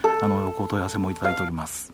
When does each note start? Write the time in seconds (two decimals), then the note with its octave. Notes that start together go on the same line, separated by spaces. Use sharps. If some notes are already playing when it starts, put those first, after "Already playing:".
0.04 A4
1.25 F5